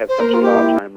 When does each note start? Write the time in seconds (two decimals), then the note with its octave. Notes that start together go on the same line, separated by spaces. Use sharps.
0.09 C5
0.19 A#3 A#4
0.34 F4
0.42 G4
0.55 E4